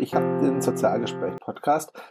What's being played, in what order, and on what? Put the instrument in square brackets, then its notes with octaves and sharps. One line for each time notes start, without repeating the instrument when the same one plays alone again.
[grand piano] C3 F3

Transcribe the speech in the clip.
Ich habe den Sozialgespräch-Podcast,